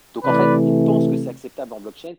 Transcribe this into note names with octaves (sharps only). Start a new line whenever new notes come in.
C3 E3 A3 B4 D5